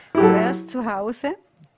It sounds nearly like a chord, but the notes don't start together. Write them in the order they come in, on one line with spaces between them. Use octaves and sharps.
E4 G4 F#3 A4